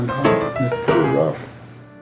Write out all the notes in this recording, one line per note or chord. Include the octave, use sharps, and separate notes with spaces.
C5
D#3 G#3 C4 E4 A4 C#5
D5
E5
A#4
F2 C3 E3 G3 A#4
G#4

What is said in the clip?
not. It's pretty rough.